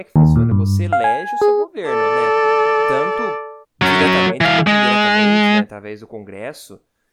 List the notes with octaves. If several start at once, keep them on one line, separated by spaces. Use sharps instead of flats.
D#2
A#2
G2
F5
G#5
G#4
A4 D5
F#3 C#4
E3 F5
G#3